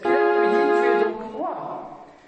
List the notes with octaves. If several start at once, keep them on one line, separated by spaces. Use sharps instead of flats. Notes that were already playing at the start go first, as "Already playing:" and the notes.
F4 G#4